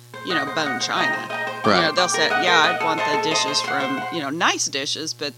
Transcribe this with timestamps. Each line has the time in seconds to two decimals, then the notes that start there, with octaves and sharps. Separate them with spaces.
0.14 C5
0.30 D#5 F#5
0.47 C5
0.63 D#5 F#5
0.81 C5
0.96 D#5 G5 A#5
1.14 C5
1.30 D#5 G5 A#5
1.47 C5
1.64 G5 D6
1.80 C5
1.97 G5 D6
2.14 A#4
2.30 D#5 F#5
2.47 A#4
2.64 D#5 F#5
2.80 A4
2.98 C5 D#5 A5
3.13 A4
3.31 C5 D#5 A5
3.48 C5
3.64 F#5 C6
3.80 C5
3.97 F#5 C6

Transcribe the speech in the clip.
you know, bone china. right. You know, they'll say, yeah, I'd want the dishes from, you know, nice dishes, but